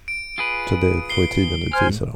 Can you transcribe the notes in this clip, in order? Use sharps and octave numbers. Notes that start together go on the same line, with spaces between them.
D7
F4 G#4 B4
C7 G7
C5 G#5 F6